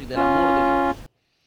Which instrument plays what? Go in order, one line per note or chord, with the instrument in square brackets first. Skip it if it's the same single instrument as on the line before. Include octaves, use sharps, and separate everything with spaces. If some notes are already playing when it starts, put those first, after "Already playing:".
[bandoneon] C#4 F4